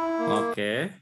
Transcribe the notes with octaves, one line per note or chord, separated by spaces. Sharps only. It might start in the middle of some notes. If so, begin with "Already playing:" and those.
Already playing: E4
A#3